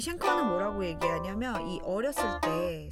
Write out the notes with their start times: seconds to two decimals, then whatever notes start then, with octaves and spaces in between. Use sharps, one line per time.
0.23 F3 G3 B3 D4
1.01 G3 C5 D5
1.55 E3
2.16 F3 D4 F4
2.43 D#4 F4 G#4 C#5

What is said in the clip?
쉔커는 뭐라고 얘기하냐면 이 어렸을 때